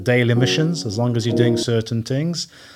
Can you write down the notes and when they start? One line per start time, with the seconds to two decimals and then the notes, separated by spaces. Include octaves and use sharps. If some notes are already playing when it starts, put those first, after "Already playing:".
Already playing: F3
0.36 F#3 C#4 F#4 A#4
1.29 A#2 F3 B3 D#4 A#4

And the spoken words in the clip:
daily missions, as long as you're doing certain things,